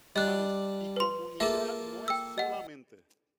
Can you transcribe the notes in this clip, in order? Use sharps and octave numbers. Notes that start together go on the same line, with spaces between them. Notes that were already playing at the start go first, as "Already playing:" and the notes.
G3 D4 D#5 F#6
B4 C6
A#3 F4 G#4 A4 E5
G5 E6
D#5 F#5